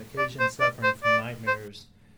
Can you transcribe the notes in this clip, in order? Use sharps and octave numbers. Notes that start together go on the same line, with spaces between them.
D5
C5
D5
C5
D5
C5